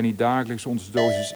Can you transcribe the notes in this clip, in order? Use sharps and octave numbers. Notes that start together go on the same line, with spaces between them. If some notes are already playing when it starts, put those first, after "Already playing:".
D5 E5